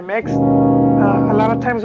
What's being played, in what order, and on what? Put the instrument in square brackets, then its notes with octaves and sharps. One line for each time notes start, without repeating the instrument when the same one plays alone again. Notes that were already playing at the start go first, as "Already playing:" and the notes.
[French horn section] D#2 G#2 B2 A#3 C#4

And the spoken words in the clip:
MX. Uh, a lot of times